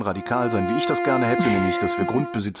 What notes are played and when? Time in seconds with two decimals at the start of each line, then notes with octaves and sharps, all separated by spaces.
0.19 F4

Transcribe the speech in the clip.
radikal sein, wie ich das gerne hätte, nämlich, dass wir Grundbesitz